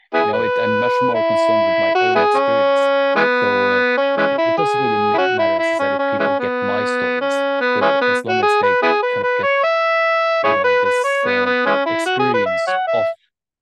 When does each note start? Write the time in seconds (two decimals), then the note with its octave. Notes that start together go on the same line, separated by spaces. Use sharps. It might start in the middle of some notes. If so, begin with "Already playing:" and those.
0.13 B3 E4 G#4
0.33 B4
1.14 E4
1.95 F#4
2.15 B3 E4 G#4
2.35 C#4
3.16 E3 G#3 B3
3.97 C#4
4.17 E3 G#3 C#4
4.38 E4
4.58 G#4
5.14 E4
5.18 C#4 F#4
5.39 E4
5.59 E4
5.79 C#4
5.99 C#4
6.19 E3 G#3 C#4
6.39 B3
7.21 C#4
7.61 B3
7.81 E3 G#3 C#4
8.01 B3
8.28 F#4
8.42 G#4
8.63 B4
8.82 B3 E4 G#4
9.02 B4
9.23 B4
9.43 C#5
9.64 E5
10.44 E4 G#4 C#5
10.64 B4
10.85 B4
11.04 C#5
11.25 B3
11.46 B3
11.66 E3 G#3 C#4
11.86 E4
12.06 F#4
12.19 G#4
12.33 B4
12.46 E5
12.67 C#5 F#5
12.87 E5